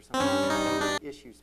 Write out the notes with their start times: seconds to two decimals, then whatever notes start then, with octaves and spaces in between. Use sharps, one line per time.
0.14 C4
0.20 G2 C#4
0.43 G3
0.50 D#4
0.66 G2
0.81 D4